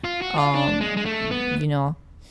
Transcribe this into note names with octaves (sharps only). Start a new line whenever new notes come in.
F4
F#4
F4
D4
G#3
G#3
A3
B3